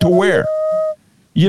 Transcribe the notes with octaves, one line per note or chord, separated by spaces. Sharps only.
D#5
E5
F#4
A#4
D#5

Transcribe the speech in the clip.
to wear. You